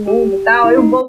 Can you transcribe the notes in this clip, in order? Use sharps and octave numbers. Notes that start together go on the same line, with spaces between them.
G4
E4
D#4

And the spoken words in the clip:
mundo e tal. O voo